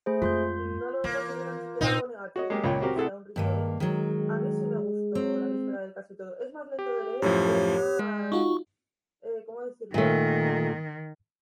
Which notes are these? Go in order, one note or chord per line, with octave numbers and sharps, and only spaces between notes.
A3 G#4 C5
F2 G#3 F4 C6 G6
E3 A#3
A#2 C4 D4 D#4
F#4 C#5 D#5
G#3 A#3 G4
C#2 A#2 C#5 G5
C4 F#4 G4 A#4
C3 E4 G#4 A4 F#5
G2 D#3 A#3
D#3 F#3 G#3
C4
G4
F#2 A2 F3 G4 C#5
G#3
D#4 F4 F#4 C#6
A#2 D#3 A3